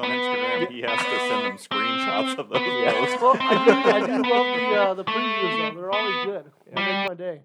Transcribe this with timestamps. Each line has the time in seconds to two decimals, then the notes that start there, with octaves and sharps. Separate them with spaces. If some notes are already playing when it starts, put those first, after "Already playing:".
0.03 B3
0.88 B3
1.72 C4
2.55 B3
3.40 C4
4.24 B3
5.08 A3
5.93 B3
6.77 G3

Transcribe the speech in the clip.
on Instagram, Yeah. he has to send them screenshots of those Yeah. posts. Well, I do. I do love the uh, the previews though. They're always good. Yeah. They make my day.